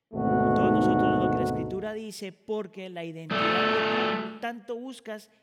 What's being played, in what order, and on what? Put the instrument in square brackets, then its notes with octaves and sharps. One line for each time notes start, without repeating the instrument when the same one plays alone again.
[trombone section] G#1 D2 B2 A3 D#4 F#4
[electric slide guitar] G3 A3 A4